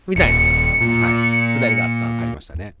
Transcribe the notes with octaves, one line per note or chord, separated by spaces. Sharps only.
D#1 C#7
A#2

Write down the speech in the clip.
みたいな。はい。くだりがあったんですよ。ありましたね。